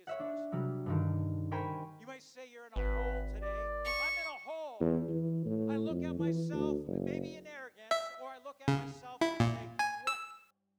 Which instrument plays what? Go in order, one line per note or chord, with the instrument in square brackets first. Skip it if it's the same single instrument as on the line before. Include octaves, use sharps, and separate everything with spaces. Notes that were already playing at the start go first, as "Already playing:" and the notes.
[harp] C#5 E5 F#5
D4
C3 F#3 G3
G2 D3 D#3
A#4 C5 G5 G#5 B5 C#6
[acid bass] G#1 [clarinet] B4
[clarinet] D5
[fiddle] C#6
[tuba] E2
E3
A2
F2
E3
D2
F#1
[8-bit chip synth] E5
C#3
E4
A#2
G#5
E6